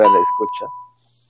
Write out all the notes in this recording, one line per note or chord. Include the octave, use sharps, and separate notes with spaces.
B5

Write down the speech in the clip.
de la escucha.